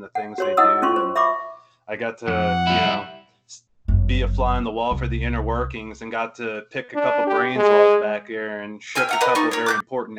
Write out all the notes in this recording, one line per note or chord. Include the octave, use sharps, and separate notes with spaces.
F#5
F#4 C#5 C6
E4 D#5 F#5 D#6 E6
C#4 F4 C6 C#6
C5
E5 B5 C#6 D6
F2 F#5
G3 E4
G1 F#2
C2
D4
G4
G#3
G5 G#5 E6 F6
E5 F#5 A#5
B4 D5 D#5
D#4 D5 C#6
A#4 C#5
D6 F#6 G6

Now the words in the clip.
the things they do, and I got to you know be a fly on the wall for the inner workings and got to pick a couple brains while I was back there and shook a couple very important